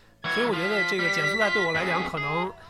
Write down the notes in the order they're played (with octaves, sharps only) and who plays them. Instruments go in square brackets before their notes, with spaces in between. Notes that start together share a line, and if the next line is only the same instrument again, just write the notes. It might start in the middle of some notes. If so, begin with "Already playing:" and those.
[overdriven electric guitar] E3 F#4 [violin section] G#6
[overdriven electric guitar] F3 F4 [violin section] B6
[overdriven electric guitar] G3
F4
F2 G#4
G#4